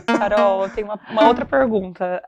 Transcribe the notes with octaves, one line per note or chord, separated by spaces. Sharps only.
A#3
A#3
D4
B3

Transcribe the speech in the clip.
Carol, eu tenho uma, uma outra pergunta.